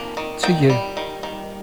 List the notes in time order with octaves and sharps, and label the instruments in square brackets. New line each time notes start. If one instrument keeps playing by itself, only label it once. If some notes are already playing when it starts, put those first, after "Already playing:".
Already playing: [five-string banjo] A#3
D#3
D#3 G5
G3
D#3
D#3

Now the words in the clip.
to you.